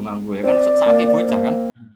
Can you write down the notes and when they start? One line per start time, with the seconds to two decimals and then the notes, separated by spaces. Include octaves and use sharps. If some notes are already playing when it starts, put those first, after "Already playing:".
0.43 C4 D5
0.86 A#3
1.29 A#3